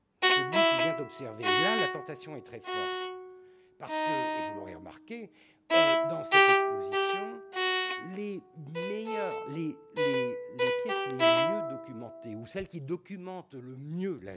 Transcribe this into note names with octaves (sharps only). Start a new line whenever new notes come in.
F#4
E4
F#4
F#4
D#4
E4
G4
G4
F#4
B4
A4
B4
B4
G4
E4